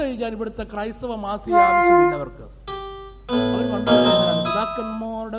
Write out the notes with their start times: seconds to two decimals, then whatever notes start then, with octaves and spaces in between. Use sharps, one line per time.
1.47 F4
2.68 G4
3.29 A2 B3
3.87 E2 B2 A#3 C#4 D#4
4.04 A#1 C4 D#4 A#5
4.45 E4 D#6